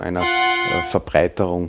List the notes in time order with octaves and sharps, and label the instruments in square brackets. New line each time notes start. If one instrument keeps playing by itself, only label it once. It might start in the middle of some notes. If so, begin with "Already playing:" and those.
[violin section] F4 F#5 [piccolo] C6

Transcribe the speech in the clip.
einer äh, Verbreiterung